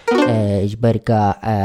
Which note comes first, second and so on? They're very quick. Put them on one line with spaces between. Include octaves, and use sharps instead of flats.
A#4 B3 F#4 D4 C5